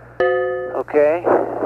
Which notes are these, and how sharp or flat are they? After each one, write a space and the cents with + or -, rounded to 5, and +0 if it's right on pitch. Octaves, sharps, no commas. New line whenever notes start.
F#4 +0 C5 -30